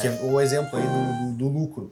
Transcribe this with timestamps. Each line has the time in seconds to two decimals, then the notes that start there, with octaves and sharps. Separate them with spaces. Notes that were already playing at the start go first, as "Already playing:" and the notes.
Already playing: D#5
0.32 F5
0.75 D#3 G3 A#3 F4 C5 G5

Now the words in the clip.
Que é o exemplo aí do, do, do lucro.